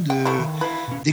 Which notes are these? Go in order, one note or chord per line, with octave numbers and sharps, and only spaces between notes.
G5
E3 A3 E4
D#3
E4 B4 E5 F5
B2 C#4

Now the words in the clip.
de des